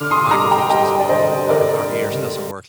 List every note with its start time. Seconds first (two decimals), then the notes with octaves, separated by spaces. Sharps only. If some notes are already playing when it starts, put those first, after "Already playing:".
Already playing: D3 D6 F6
0.11 C6 D#6
0.30 G3 A#5 D6
0.51 G5 A#5
0.70 G3 D#5 G5
1.00 D5
1.09 D3 C5 D#5
1.49 D3 A#4 D5
1.89 G3
2.28 G3